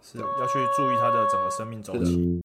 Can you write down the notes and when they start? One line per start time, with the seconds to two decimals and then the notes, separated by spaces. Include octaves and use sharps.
0.18 C#5
1.99 F2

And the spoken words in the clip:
是要去注意它的整个生命周期。